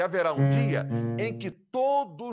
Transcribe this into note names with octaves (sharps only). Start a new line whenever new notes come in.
C#3
A#2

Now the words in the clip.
haverá um dia em que todo